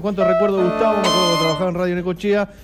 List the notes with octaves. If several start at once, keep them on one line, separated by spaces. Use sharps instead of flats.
E5
A3 D4 D#5
C6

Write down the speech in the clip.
¿Cuánto recuerdo Gustavo? Me acuerdo que trabajaba en Radio Necochea